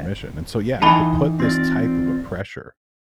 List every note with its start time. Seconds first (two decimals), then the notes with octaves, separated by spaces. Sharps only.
0.82 E3 D#4 F#5 A5 B5 G7
1.40 C4 F4 D5